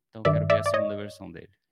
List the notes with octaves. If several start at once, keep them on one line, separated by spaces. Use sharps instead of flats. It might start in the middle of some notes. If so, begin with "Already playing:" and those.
G2 D#3 D5 E5
D5 E5
D5
C#5 D#5